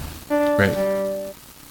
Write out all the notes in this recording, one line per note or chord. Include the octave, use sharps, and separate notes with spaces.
D4
G3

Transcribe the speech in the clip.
Right?